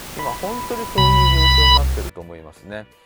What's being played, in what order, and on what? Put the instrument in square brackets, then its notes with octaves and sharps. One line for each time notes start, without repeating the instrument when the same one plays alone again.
[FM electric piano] B5
[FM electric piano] C2 [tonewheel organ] B5